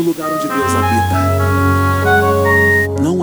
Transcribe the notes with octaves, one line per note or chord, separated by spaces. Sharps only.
D#5
C4
G#5
E5
C#4
F#5
C#5
A#5